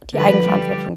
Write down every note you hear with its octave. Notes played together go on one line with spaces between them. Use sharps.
D3 F3 B4
G3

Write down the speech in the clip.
die Eigenverantwortung